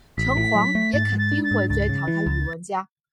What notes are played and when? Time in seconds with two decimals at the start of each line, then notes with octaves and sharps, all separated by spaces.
0.18 A1 B6
0.37 A2
0.55 F#3
0.75 A3
0.93 G#2 A6
1.13 G#3
1.19 A6
1.32 D4
1.44 A6
1.51 G#2
1.70 C#2 A6
1.89 C#3
2.08 E3
2.26 C#2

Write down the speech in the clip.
城隍也肯定会追讨他宇文家。